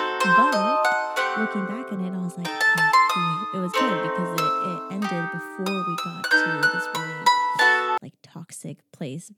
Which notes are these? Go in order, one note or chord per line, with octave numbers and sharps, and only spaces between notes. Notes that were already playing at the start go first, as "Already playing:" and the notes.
Already playing: C4 D#4 F#4 A4
C5
D#5
F#5
A3 C4 G4 F#5
D#4 A4 G5
A5
A5
C6
D#6
A3 C4 D#4
E6
D#4 G4
D#6
E6
F#6
B3 D#4 A4 G6
F#6
B5
B5
B3 F#4 A4 A5